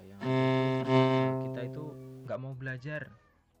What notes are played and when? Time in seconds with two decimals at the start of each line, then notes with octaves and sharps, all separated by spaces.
0.23 C3
0.87 C3